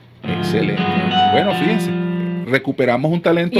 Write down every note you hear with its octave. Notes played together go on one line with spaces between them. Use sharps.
D2 G#2 F3
G2 F3 F#3 G#3 B3
G2 F#5
F3 G3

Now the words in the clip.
excelente. Bueno, fíjense, recuperamos un talento.